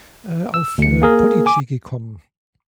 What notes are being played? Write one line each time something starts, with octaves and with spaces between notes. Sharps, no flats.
E6
D2 C#7
A#3 G#4 A#4
G#5 D6